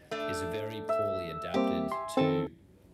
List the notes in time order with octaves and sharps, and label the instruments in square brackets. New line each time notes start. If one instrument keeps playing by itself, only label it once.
[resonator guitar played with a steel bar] A3 D4
[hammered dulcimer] E5
[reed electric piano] G3 A#3 C4 [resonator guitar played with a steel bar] G4
[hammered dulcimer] G#5 [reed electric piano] C6
[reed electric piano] D#3 C4 [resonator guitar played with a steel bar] A4